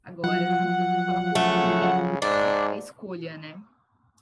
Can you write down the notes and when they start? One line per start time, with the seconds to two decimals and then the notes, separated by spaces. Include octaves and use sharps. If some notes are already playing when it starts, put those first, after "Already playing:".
0.24 F3 F#3 F4 F#5
1.35 C#3 A3
2.22 G#2 D4